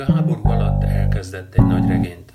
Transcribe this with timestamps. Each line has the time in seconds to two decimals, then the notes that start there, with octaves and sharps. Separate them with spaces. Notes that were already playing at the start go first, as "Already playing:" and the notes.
0.08 D#3 F3
0.44 G1
1.58 E1 A2 F#3 C#4